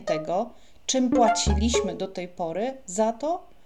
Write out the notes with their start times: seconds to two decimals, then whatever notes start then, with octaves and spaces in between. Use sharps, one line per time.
0.08 D#5
1.12 D4 C5
1.26 F5 A5
1.47 D2 G#5
1.74 G#4 A4 C#5